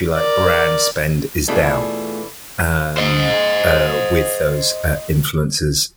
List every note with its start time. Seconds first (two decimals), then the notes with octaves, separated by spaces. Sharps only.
0.14 A#4 D5
1.48 B2 E3 A3 D4 F4 G#4
2.97 C5 D#5